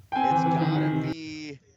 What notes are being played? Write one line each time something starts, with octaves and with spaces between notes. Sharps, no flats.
G5
C4 G#5
E3
E3
D#3
D#3
C3